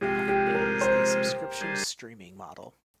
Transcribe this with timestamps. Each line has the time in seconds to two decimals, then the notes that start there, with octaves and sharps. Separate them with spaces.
0.01 C3 F3 G#3 G4
0.28 G4
0.54 A#4
0.81 C5
1.60 G3 D4 G#4 C5